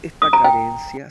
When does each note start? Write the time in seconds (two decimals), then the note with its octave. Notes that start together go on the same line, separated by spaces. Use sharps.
0.22 D#6
0.33 A#5
0.44 G5